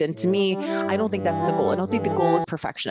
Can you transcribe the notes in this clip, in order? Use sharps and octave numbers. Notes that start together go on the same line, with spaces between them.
A2
G3
G3
D4
G3 E4
G2
G2
E3
G3 F4
G2
A4
G2
A4
E3
A4
E3 G4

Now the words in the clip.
And to me, I don't think that's the goal. I don't think the goal is perfection.